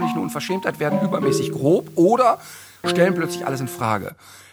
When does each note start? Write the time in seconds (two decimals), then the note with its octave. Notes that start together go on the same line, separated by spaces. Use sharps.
0.01 A#3 F#5 C6 C#6
0.49 A#5
0.88 D#3 G3 G#3 C#5 D5 B5
1.22 D#3 E4 G4 G#4 C#6
2.84 F3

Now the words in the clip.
nicht, eine Unverschämtheit, werden übermäßig grob oder stellen plötzlich alles in Frage.